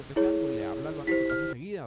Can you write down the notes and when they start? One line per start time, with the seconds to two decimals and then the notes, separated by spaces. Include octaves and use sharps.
0.16 E4 G#4 C#5
1.07 E4 G4 C5 B6
1.30 F6